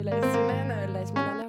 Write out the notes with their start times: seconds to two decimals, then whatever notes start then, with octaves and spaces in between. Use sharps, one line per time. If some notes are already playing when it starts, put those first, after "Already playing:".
Already playing: G#2 D#3 G#3
0.12 A#3
0.23 C4
0.34 A#3
0.50 G#2 D#3 G#3
1.16 C#4